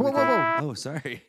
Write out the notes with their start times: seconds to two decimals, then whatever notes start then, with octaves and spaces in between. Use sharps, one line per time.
0.15 E4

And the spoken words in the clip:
Whoa, whoa, whoa. Oh, sorry.